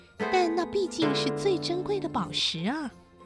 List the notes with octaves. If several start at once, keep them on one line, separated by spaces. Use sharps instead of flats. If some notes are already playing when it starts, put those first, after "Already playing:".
A3 B3 G#4 C5
D3 G#3 E4 F4